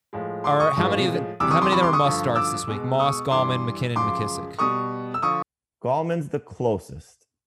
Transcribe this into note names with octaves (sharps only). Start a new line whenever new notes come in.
A2 F3 G#3
C6 D6
C#6 D#6
A2 F3 G#3
E2 C3 E3 G3 D6 E6
C#6 D#6
C6 D6
B5 C#6
C6 D6
C#6 D#6
G2 D3 F3
D6 E6
B2 G#3
C#6 D#6
G2 E3 G3 C6 D6
F#2 C#3 F3 G#3 C6 D6
B2 G3 C#6 D#6
E6
D3 F3 C#6 D#6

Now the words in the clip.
Are how many of the, how many of them are must starts this week? Moss, Gallman, McKinnon, McKissic. Gallman's the closest.